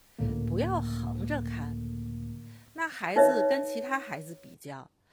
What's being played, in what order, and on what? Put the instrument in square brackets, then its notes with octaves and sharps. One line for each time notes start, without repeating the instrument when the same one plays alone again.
[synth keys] C#2 A2 D3 A#3
[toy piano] D#4 B4 C#5 E5